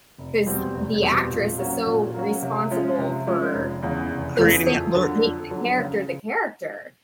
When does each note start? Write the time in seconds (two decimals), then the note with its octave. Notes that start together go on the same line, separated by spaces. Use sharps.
0.18 F1
0.46 E2 B2 G3 C4
0.74 F1
1.02 E2 B2 G3 C4
1.30 A#2
1.58 F#3 A#3 C#4 F#4
1.87 A#2
2.15 F#3 A#3 C#4 F#4
2.42 C3
2.70 F3 G#3 C#4
2.99 C3
3.27 F3 G#3 C#4
3.54 F1
3.83 E2 C#3 E3
4.11 F1
4.39 E2 C#3 E3
4.66 F2
4.94 D3 F#3
5.22 F2
5.50 D3 F#3
5.78 C#3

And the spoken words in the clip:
because the actress is so responsible for Creating that look. make the character the character.